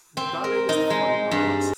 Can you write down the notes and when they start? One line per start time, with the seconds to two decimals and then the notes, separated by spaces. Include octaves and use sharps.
0.17 C4
0.44 A#4
0.69 D#4
0.90 G#3
1.31 G2